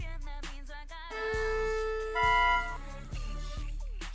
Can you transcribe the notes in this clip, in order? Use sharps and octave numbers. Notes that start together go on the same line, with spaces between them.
A4
F5 B5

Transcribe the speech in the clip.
and that means I gotta.